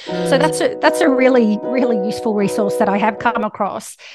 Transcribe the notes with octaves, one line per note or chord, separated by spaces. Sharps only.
F#3 D#4 B4 D#5
F#3 D#4 B4 D#5
F#3 D#4 B4 D#5
F#3 D#4 B4 D#5
B3 F#4 C#5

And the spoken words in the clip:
Mm. So that's a that's a really really useful resource that I have come across